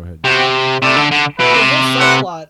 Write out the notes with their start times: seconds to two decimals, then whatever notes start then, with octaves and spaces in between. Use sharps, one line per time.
0.24 C3 B3 F#4 C5 G5
0.82 C3 A3 E4 A4 D5
0.96 D3
1.11 D3
1.39 B2 A3 E4 B4
1.54 C3
1.97 A3 E4 B4 F#5